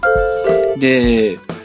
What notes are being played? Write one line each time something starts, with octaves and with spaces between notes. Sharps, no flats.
A4 C5 F5 F6
G4 A#4 E5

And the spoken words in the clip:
で、